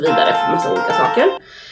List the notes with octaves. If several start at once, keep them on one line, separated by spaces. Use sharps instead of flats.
C4 F4 A4 A#4
A#4
A4
C5
A#4
A4
A#4
C5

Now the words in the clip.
vidare för massa olika saker.